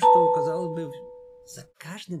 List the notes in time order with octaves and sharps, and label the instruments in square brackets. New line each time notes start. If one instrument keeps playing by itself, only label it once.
[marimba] B4 A5 A#5